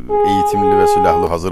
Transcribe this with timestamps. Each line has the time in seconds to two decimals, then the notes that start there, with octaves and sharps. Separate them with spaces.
0.10 G#4
0.53 G#4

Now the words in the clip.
eğitimli ve silahlı hazır